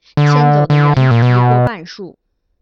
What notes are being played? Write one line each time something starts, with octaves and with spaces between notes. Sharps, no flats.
D3
D3
C3
A#2
B2